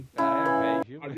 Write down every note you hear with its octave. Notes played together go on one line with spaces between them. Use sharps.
C#3 E4
E3